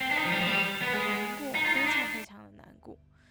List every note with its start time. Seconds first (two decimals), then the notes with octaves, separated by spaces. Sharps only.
0.01 C4
0.11 D4
0.16 D#4
0.25 F3
0.32 G3
0.41 F3
0.47 G3
0.82 B3
0.93 G#3
1.55 D#4
1.65 F4
1.76 D#4
1.86 D4